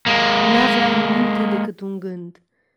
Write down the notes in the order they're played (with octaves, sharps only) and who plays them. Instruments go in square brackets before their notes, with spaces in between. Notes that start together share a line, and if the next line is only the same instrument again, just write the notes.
[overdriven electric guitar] G#3 A#3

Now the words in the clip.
n-avea în minte decât un gând,